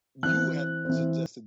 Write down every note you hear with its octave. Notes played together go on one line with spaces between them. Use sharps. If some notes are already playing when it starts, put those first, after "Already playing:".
E3 C4 F#6
E3 C4